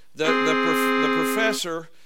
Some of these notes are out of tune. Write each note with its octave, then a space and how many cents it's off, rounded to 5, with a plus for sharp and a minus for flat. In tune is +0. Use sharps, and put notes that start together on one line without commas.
C4 +0 G#4 +0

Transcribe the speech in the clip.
the the, prof, the professor,